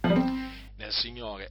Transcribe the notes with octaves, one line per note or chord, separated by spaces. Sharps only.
F3
G3
C4